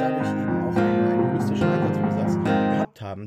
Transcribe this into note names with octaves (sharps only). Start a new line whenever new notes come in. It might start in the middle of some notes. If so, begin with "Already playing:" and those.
Already playing: D#3 C4 D#4
G#2
F2
G#2 F3 A#3 F4
A#2
C3
G#2
D#3 F3 A#3 F4
G#2
G#2
F2
G#2 D#3 C4 F4